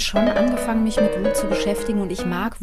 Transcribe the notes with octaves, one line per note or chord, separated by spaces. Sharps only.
G#3 E5
D#5
D5 E5
B3
D#3 C5 D5
B4 C#5
D#4
A#4 C5
G#3
B3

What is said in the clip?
schon angefangen, mich mit Wut zu beschäftigen und ich mag